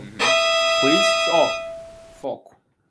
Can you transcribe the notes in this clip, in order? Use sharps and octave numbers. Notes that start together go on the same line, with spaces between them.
E5 D#6